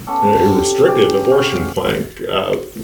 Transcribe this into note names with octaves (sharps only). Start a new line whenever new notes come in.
B3 C#4 A4 D6
C3
C#4 G4
B3 C#4 F4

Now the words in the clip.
a restrictive abortion plank, uh,